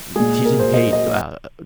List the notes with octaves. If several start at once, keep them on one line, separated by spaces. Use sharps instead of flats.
A#2 G#3 G#4
A#4
C5
D#5
D#5